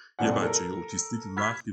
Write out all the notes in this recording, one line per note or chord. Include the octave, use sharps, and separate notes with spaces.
F1 C2 F2 A#2 D5 F#5
A4 A#4
B5 E6 F6 G#6 B6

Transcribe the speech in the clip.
یه بچه اوتیستیک وقتی